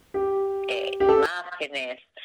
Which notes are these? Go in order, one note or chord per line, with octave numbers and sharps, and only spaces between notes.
G4
G4
A4